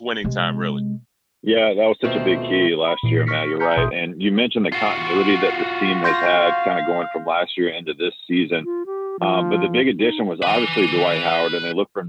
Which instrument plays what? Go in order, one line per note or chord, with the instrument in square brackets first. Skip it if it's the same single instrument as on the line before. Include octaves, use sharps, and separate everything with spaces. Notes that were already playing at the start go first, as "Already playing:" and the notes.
[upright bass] C3 G#3
[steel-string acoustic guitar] D#2 B2 A3 C4 F4 G5
[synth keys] B5
A#2 E3 C7
C#6 F6 A#6 B6 C#7
G#5 A#5 F6 G6 B6 C#7
A1 B2 E5 C6 D#6 G6
[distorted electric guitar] F4 F#4
[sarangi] F5 [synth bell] C6 G6 A#6
[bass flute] F4
G4
F3
D#4
[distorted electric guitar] B4 G#5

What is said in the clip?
winning time, really. Yeah, that was such a big key last year, Matt. You're right. And you mentioned the continuity that this team has had kind of going from last year into this season. Um, but the big addition was obviously Dwight Howard, and they look for him